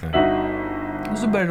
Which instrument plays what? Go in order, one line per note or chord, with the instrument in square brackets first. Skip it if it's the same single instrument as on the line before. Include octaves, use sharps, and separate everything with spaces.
[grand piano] G1 D#4 F#4 E5 F#7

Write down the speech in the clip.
Nej. Och så började